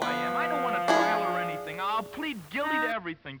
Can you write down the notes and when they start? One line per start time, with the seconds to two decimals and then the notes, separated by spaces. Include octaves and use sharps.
0.02 F3 B3
0.88 D4 E4 G#4
2.63 D#4